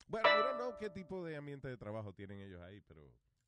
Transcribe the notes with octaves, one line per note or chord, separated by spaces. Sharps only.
D5 E5 B5 D6 E6